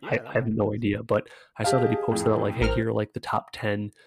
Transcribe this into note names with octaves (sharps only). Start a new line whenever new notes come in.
G4 G#4 D#5 F5 A5
F2 A2
A1 A#4 C5 F6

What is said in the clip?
Yeah, I, I, have no idea, but I saw that he posted out like, "Hey, here are like the top ten